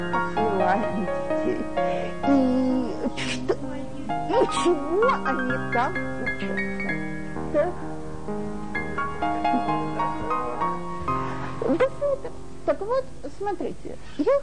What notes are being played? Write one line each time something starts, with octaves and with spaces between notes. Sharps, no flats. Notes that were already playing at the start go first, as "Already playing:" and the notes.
Already playing: G#2 F3 F6 G6 G#6 A#6
A#5 C#6
G#2 F5 G#5
D#5 G5
F3 D#5
C#5
D#4 D#5
F3 C#5 F5
G#2 F5 G#5
D#4
C3
C4
D#3 F5 G#5
G5 A#5
D#6
C4 A#5 C#6
G3 C#6 F6
D#6 G6
G6
C3 F6 G#6
G#6 C7
C4 G#6 C7
G#6 C7
G3
A#6 C#7
C#7
D#3 G#6 C7
D#2
D#3
G#3
D#2 G#6 C7
C#6 F6
D#4 F5 G#5
F5 G#5
D#3 G#5 C6
A#5 C#6
D#4
C6 D#6
F3 A#5 C#6
C3 C6 D#6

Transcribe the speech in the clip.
посылаем детей. И, что, и чему они там учатся. Так? Одна только Тора, да, Тора. Без. Так вот, смотрите, я